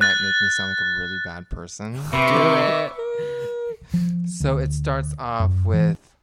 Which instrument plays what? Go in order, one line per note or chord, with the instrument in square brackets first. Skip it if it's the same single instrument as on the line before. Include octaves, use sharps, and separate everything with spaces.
[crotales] F#6 A6
[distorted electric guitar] C3 [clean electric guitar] B4 [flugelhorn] E5 [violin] C#6 D6
[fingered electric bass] F3
D2
F#2
E3